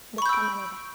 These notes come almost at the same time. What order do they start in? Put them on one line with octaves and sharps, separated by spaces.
C#6 B5 G6 E6 D7